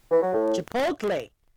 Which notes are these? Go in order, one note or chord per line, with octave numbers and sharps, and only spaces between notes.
E3
F#3
A2